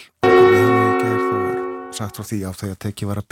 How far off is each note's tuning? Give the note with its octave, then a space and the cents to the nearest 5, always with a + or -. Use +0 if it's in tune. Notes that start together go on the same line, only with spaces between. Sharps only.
C4 +25 F#4 +0 A#4 -35